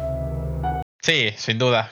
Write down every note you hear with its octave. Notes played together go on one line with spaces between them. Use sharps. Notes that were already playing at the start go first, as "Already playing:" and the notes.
Already playing: C#2 C3 D#3 E5
F#5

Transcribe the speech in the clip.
Sí, sin duda.